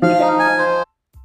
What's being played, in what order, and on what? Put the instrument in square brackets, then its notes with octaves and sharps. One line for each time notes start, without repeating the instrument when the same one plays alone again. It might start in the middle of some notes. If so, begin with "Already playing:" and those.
[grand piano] F3 [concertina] F5
[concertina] D#4
G#5
C5